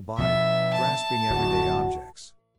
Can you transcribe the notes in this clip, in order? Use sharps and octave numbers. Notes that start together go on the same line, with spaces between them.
B2 F3 B3 E5
A5
D1 F#4